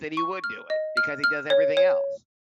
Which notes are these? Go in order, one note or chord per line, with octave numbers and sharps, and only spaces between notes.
C#6
F6
D#5
F6
F6
C#5
C#5